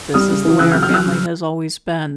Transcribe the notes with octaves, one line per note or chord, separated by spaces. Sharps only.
G3 D#6 F6
C#3
E3
C#3 E6 F#6
F6 G6
F#3
F6 G6
F#3 E6 F#6
C#3